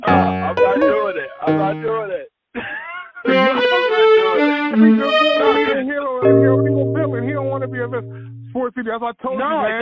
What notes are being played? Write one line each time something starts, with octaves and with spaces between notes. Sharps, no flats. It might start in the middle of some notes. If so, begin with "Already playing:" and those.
F#2
B4
C#5
D#3
C4
B4
A4
D4
A3
D#5
A4
A#2 C#4 G4 A#4 D#5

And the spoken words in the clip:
uh, to I'm not doing it. I'm not doing it. He- I'm not doing it. Every good villain No, need a hero, and a hero need a villain. He don't want to be a villain. Sports City, as I told No, you, I man.